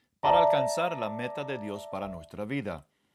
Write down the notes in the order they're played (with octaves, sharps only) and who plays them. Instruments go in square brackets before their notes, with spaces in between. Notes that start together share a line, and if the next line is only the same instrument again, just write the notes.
[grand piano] D5 E5 A5 A#5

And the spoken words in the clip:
para alcanzar la meta de Dios para nuestra vida.